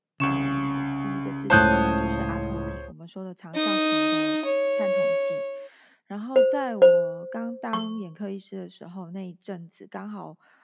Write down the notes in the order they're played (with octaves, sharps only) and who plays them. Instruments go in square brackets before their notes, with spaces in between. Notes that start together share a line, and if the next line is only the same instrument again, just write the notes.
[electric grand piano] C2 C#6 E7 [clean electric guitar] C#3
[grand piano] C#2 A2 [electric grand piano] C5 C#5 D#6 [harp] A5 F#6 G6
[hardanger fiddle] D#4 D#6
C#5
[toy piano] C5
C5
C#6